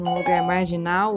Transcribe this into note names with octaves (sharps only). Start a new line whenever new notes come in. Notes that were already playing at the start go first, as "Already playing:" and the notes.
F#5
C#5
G#5
F#5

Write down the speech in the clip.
num lugar marginal